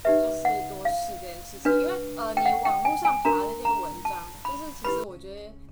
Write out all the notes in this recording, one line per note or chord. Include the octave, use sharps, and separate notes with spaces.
D#4 G4 B4 E5
F#5
F5
D4 F#4 B4
G5
F#5
G5
G#5
G#5
D4 F#4 A#4 A#5
A#5
A5
B5
E4 G4 B4 B5